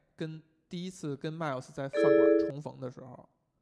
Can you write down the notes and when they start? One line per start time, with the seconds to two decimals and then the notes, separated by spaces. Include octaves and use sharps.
1.93 E4 G#4 A4 D5